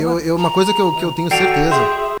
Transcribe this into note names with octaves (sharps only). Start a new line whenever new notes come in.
A#5
F#4 A4 D5 F#5 G5 C7 D7 F7
G#4 E5 C6 G6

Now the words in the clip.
Eu, eu- uma coisa que eu, que eu tenho certeza